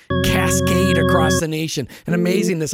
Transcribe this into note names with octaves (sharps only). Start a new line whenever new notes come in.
F2 C3 F#3 C#5 G#6
F3 A3